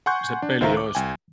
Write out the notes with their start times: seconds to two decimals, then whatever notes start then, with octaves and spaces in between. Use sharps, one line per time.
0.06 F#5 G#5 C6 C#6 F#6 G6
0.42 D4
0.61 C#2 D#3 C5 E5 F5 A#5
0.77 D6
0.95 C2 G5 G#5